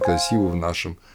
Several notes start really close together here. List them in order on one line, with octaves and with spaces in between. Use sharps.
C5 G#5 F5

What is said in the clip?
красива в нашем